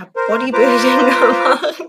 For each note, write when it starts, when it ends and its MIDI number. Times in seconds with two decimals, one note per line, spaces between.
0.16 0.45 70
0.16 0.45 72
0.53 1.53 65
0.53 1.53 71
0.53 1.53 72
0.53 1.53 82
0.53 1.53 86